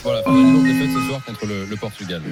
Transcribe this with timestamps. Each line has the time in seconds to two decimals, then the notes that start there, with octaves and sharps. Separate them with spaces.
0.05 C#5
0.26 C4
0.44 E3
0.65 A#6
0.95 D#6